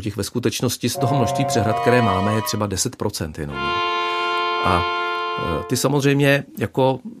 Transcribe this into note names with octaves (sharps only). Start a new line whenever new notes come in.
C3 F#3 F5
D#3 D#5 B5 C#6
F4 A4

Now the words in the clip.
Těch ve skutečnosti z toho množství přehrad, které máme, je třeba 10% jenom. Jo? A e, ty samozřejmě jako